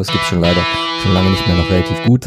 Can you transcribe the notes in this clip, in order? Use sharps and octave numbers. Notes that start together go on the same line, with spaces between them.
E3
E3